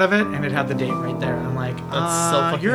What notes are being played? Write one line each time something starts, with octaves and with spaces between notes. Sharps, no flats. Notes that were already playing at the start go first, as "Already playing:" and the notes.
G2 D6
G2
C4
C2
E3 D6
E1
E2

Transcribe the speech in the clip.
of it, and it had the date right there. And I'm like, That's so uh, fucking you're